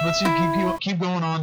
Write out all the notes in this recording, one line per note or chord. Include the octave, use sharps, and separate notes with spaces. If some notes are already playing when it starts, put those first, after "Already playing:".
Already playing: E5
E4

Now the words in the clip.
Let's keep, keep, keep going on.